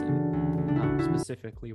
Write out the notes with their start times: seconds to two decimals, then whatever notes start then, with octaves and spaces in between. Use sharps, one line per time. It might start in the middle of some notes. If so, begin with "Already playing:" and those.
Already playing: E3 D4 F#4 A4
0.08 C#3
0.33 D2
0.58 D2
0.68 D4
0.76 E4
0.82 A1 D4 F#4
0.99 E4
1.08 E3